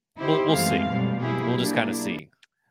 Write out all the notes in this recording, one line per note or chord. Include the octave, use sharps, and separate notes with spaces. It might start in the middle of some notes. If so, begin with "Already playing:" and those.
D#4 E4 G4 C5
F#2 E3 G#3 A3 C4 F5
B2 F#3 G3
F#3 A#3 E4 G4 G#4
A#3 D4 E4